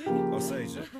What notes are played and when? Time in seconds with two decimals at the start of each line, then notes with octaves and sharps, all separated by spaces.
0.06 C#3 F3 A#3 G4